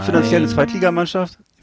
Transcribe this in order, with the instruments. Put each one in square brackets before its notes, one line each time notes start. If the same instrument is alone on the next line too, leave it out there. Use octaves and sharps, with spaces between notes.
[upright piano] A#3